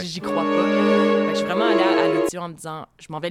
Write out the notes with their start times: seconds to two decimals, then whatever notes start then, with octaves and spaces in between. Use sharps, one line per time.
0.21 G#3 D4 A#4 C#5
1.53 E4 F4 G#4 A#4 C#5